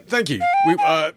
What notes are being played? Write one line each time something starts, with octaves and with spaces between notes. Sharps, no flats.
F5
G5
G#5
G#5
G5